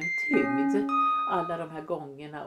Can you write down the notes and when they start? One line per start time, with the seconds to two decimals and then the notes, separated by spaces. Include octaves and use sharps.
0.01 C7
0.33 C#4
0.89 D#6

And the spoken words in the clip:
en tyngd alla de här gångerna